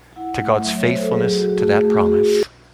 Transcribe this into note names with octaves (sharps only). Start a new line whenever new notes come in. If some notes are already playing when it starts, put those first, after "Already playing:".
E4 F#5
A3
F#3 E5
C#5
F#3 C5
A4
F#3 G#4
F#4
F#4
A3 G#4
A3
F#4 G#4